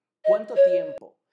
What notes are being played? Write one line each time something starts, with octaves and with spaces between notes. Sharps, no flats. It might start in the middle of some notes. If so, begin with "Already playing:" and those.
D#5
C#5